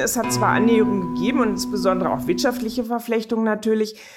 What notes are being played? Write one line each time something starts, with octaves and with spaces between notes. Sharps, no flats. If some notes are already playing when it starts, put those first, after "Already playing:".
B2 B3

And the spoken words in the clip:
Es hat zwar Annäherungen gegeben und insbesondere auch wirtschaftliche Verflechtungen natürlich,